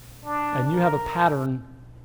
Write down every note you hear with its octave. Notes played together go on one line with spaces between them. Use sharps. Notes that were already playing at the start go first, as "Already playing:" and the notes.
D4
A#4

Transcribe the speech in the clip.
and you have a pattern